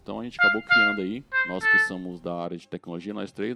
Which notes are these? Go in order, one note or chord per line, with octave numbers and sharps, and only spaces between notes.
F5
F5
C5
A4